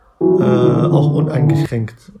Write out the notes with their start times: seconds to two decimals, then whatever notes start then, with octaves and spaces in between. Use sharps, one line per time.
0.21 E3 F#3
0.31 F3 G3
0.42 F#3 G#3
0.52 E3 F#3
0.63 D3 E3
0.77 D#3 F3
0.91 D3 E3
1.05 D3
1.15 D#3
1.26 D#3
1.37 D3
1.47 D3 E3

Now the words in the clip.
äh, auch uneingeschränkt